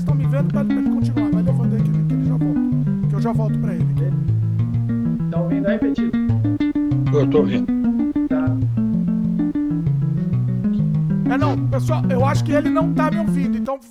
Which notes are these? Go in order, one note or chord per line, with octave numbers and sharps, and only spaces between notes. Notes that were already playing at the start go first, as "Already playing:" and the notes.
Already playing: F3
D3
D3
F3
G#3
C#4
A#3
A#2
D4
F3
C3
G#3
D#3
D#3
C4
D#3
D4
B3
D3
G3
D3
A#3
D3
A#3
F3
C#3
C#3
E3
A2
E3
A#2
A#2
A#3
E3
E3
E3
C#4
A3
C#4
A#3
A#3
A2
D4
D4
D4
C3
C3
C#4
G3
B3
B3
A#3
D4
D4
C4
A#2
A#2
A3
F3
A3
F3
D4
D4
E3
C#3
E3
F#3
B2
F#3
G#3
D#3
D#3
G3
C#4
A#2
B2
B2
B2
F#3
A#2
A#2
C#4
C#4
E3
C4
G#3
F3
A3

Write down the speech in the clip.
estão me vendo, pede para ele continuar. Vai levando aí que ele, que ele já volta. Que eu já volto para ele aqui. Tá ouvindo aí, Betilo? Eu tô ouvindo. Tá. É, não, pessoal, eu acho que ele não tá me ouvindo, então